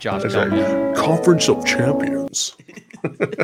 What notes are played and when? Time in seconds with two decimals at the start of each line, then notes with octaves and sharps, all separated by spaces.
0.12 G3
0.51 C#4 E4
0.97 B3 A4 D#5
1.33 E2 A2 C#4